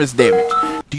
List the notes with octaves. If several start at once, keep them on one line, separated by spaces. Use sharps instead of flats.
A#4
F#5
E6
D#4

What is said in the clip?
is damaged. Do